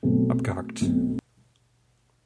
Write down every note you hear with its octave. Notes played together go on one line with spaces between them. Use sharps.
B1 B2 A3 C4
B1 B2 A3 C4